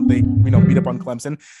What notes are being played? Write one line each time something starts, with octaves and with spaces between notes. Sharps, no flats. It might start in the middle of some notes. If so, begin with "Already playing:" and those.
Already playing: B3 C#4
G#2
G#2
G#2
D3 F3 G3